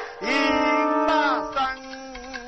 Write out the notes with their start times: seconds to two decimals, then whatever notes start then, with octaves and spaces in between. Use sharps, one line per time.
0.22 D4 D#4 A4 D5